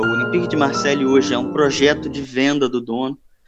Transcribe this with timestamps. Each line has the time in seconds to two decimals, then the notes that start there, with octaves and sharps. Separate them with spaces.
0.03 A#2 F6
0.21 G#3
0.38 A#2
0.57 B3
0.74 G3 E6
0.93 G3
1.10 G2
1.28 G2
1.46 F3
1.64 D#2
1.82 D#2